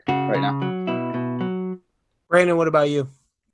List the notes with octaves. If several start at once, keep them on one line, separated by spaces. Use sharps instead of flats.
C#3 F#4
C#3
F#3
B2 E4
B2
F#3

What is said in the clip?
right now. Brandon, what about you?